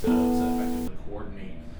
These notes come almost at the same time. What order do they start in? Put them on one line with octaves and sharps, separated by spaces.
A4 B3 E4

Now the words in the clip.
to, to effectively coordinate